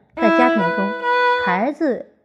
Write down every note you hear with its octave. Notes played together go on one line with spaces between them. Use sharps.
E4
B4
B4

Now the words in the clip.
在家庭中，孩子